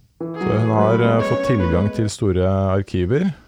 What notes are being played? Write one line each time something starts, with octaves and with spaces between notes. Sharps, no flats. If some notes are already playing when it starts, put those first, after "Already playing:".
E3
G#4
F#3
E3
F#3 A3 B4
G#3 B3
C#5
C#4
B3
A3 B4
G#3 B3